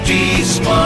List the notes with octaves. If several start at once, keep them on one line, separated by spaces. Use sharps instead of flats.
A#2 F#3 A#3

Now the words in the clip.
HD